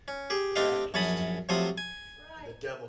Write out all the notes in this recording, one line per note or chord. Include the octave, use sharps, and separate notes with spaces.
C#4
G4 G#4
A3 C4 D4 G4 D#5 F5
A#1 F#2 C#5 A5 B5 D#6
C3 F3 F#3 A3 C5 D#6
G#5